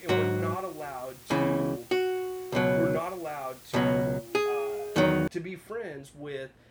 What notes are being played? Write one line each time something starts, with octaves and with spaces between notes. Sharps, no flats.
G#2 F#3 F#4
C#2 C#3 E3
F#4
C#2 B2 F#3
C#2 B2 F#3
G#4
E2 D#3 F#3